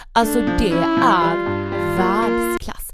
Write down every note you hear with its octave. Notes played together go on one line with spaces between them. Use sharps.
A3 D4
F3
C#4 E4
F3
G3 F4
G2
G3 F4
A#3
A#3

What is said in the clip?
alltså det är världsklass.